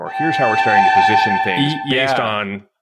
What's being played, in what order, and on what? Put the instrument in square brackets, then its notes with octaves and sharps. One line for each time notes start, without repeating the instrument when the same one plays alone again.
[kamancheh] G5 A5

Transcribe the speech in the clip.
Or here's how we're starting to position things Y- based on